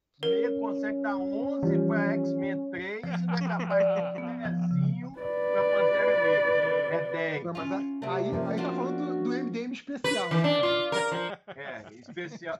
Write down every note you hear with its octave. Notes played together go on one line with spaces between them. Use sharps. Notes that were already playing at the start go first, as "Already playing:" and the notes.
C#4 A#4
E3 F3 G3
F3
D5
B3
F3
C#3
B4 D5
C#4 F4
C2 C3 A3 C4
F3 A#3 C#4
D4 F4 F#4 C5
B4
E3
D4
F4
A#4
F3